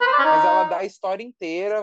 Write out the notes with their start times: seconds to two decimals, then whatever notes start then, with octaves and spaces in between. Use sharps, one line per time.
0.01 B4
0.07 C5
0.13 D5
0.18 C#4
0.24 D#4